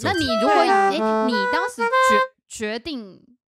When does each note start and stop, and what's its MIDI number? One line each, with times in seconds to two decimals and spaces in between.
0.14 0.26 91
0.29 0.45 76
0.46 0.62 68
0.67 0.89 67
0.97 1.27 57
1.31 1.66 71
1.79 1.87 70
1.92 2.22 72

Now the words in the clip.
那证你如果对啊诶，你当时决决定